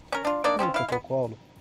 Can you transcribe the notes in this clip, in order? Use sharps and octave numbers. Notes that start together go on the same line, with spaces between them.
C#4 A#4
D4 F4
A#3 D4 D#4 D5
C4 C#4 D#4 F4
E4 F5
G#3 B3